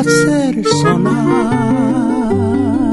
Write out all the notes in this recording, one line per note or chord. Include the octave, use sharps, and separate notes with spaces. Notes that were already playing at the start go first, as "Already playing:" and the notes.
A#4
A4
G#4
F#4
F4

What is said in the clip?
hacer sonar.